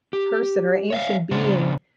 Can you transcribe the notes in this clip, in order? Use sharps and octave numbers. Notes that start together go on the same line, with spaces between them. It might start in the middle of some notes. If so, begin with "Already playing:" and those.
G4
C#5 E5 F5
C#3 D4 C5 F#5